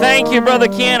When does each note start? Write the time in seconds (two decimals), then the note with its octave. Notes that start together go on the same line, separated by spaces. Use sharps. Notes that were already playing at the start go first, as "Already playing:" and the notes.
Already playing: D#3
0.21 A#3
0.51 G3
0.82 D#3